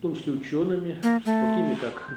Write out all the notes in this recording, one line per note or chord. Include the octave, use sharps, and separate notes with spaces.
A#3
A3